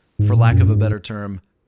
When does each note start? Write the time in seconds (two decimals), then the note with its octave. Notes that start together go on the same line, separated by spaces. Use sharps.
0.19 G#2
0.35 A#2
0.52 F#2
0.68 G#2